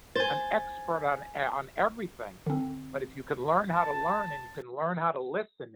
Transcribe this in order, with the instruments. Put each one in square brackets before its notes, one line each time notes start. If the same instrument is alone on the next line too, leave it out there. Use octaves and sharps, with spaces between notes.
[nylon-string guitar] C5 [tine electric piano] G#5 A6
[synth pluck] D3 C4
[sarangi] A5